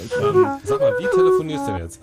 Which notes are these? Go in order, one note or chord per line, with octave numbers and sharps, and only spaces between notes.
B4
G#4
F#4
C#4
G#4
C#5
B4
B4
F#4
C#4